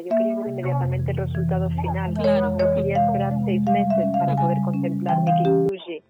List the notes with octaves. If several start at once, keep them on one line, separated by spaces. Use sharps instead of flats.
A#3 E5
A#3
C3
C3
F2
E3
F2
E3
F2
F2
E3
G#3
G#3 C#5
F2
E3 C#5
C3
G#3 F5
C3
G#3
G#3
G3 F5
G3
E5
C#4
F5
C#3
G3 G#5
G3
C#4
G3
E3 G5
E3 F5
C#4 G4